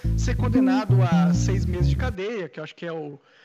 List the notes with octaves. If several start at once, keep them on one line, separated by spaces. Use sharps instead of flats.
A1
G#1
C4
B2
F3
A#1
D#1
C#2
D1